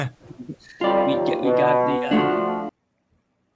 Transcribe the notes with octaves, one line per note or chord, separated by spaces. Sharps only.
F2 G3 F4 D5
D#2
B2
F3 A3 D4 F4 F#4